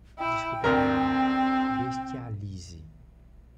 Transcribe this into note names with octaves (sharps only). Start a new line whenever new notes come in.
E4 G5
D2 C4 A#4